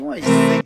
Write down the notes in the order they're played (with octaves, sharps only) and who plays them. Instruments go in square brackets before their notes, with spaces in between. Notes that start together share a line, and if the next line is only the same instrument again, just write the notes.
[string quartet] C3 E3 A3 C4 A#4